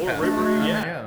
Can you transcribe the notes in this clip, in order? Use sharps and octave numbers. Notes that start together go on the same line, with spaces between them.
G#3 A3 D4